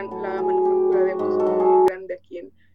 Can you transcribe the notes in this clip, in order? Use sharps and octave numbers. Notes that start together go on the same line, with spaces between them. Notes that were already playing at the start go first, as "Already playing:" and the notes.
Already playing: A2
F#3 A4
F#3 G#4
G#4
A2 G4
F#3 F#4
G#2
A4
F#3
G#4